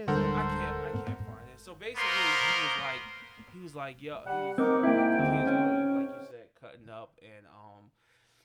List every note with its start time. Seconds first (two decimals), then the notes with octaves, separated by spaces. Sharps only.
0.08 D1 D3 G3 G#3 A4 A#4 C5 F#5
1.97 A#3 B3 A#4 C5 C6
4.26 G3 F#5
4.58 C4 D#4 A#4 D6
4.83 G#2 A#3 E4 G5
5.19 D2 C4
5.47 C#4